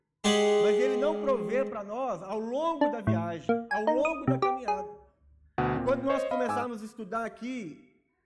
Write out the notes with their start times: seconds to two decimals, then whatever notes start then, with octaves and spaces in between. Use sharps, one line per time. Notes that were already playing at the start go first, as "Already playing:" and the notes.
0.24 G#3 G4 G#4 D5 F#5
2.81 D4
3.07 A2
3.49 A#3
3.71 G#5
3.87 D#4
4.05 D#6
4.27 C3
4.42 G4
4.68 G#4
5.58 D2 B2 F#5
5.76 A#2 C4
6.09 C5 C#5 D#5
6.31 D#5 F5 B5
6.48 G#2 G#5 D6 E6